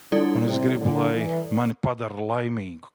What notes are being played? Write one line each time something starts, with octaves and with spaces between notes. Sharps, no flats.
D3 G3 E4 A4 D5
C3
D3
E3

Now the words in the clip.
un es gribu, lai mani padara laimīgu.